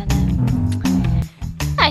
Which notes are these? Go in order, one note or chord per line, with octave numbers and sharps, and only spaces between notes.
B1 F#2
B2 G#3
G2 B3
F#2 F#3 C4
B1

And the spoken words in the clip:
né? Ah,